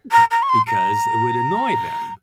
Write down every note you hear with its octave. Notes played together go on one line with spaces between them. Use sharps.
A#5
A#5
C#6
C6
A#5